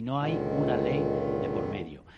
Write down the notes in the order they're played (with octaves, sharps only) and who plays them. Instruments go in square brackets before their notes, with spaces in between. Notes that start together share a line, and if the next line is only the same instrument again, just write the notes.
[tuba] C#2 [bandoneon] A#2 D3 D#3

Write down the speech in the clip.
no hay una ley de por medio.